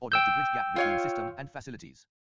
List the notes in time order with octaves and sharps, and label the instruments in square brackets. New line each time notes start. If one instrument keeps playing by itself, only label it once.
[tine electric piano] G5 E6 G6
[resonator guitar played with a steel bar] F4 C#5 F5